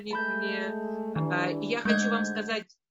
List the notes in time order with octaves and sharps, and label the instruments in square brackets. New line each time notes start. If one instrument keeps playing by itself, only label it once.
[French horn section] G#3 A3 [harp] A5 B5 G6
[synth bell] D#3 [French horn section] E3 G3 D4
[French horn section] G#2 D3 [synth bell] G#3 A3 D#5 [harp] G6 G#6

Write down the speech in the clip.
не, не... А, и я хочу вам сказать,